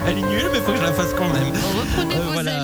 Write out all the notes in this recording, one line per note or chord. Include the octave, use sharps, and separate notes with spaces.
G2 D3 C#5
C5
C#5
C#5
G2 D3 C5
C#5
C5
C#5
D#2 C#3 E3
D#2 C#3 E3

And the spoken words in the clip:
Elle est nulle, mais il faut que je la fasse quand même. Reprenez Euh, vos voilà.